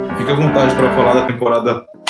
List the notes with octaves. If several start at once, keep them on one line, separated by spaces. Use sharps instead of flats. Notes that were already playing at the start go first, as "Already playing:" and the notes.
Already playing: C3 G3
E2
D3 A3
G3
D2
A3
C3 G3
G3
C2
A3
C3 A3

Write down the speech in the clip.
fica à vontade para falar da temporada